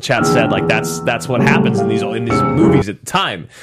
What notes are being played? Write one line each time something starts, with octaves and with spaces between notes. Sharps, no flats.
A#1 E2 D3 E6 F6
E2
A#2 C#3 F#3 G3 A3
G4 F5
E1 E2 C3 C#4 E6 C#7
C2 F#2 C#3 E3 G3 G#3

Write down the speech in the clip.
chat said like that's that's what happens in these in these movies at the time